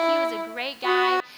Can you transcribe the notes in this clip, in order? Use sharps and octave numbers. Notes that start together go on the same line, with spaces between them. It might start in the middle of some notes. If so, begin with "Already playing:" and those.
Already playing: E4
F#4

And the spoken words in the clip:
He was a great guy.